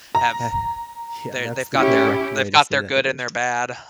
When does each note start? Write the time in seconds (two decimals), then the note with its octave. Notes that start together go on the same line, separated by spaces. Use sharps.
0.15 A#5
1.75 C#4 E4 G4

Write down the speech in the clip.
have Uh, yeah, they've the got their they've got their that good and their bad.